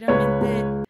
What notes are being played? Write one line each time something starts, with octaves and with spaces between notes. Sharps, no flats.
C#2 B4 C#5
C#2